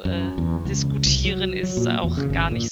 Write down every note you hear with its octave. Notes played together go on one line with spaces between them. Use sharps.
F#2
E2
C#2
C2
F#3
F#3
A#2
E2
C#3
G#1
A#2